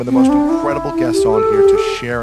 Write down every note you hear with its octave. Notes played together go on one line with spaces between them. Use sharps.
C4
D4
E4
G4
A4
G4
A4